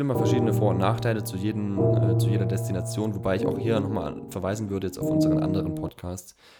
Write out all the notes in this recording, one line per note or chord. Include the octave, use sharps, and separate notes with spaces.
A#2 G3 A#3 D#4
A#2 A#3 E4
C#3 G3 A#3
D#3 A#3 D#4